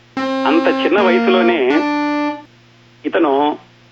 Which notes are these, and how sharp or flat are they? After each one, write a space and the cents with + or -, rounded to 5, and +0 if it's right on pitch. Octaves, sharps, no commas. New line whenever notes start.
C4 +30
A#3 -5
D4 +5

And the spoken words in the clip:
అంత చిన్న వయసులోనే ఇతను